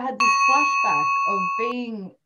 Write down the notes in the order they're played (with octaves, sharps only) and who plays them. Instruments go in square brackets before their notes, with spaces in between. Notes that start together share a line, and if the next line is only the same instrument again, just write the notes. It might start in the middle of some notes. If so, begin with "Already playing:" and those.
[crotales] C#6 E7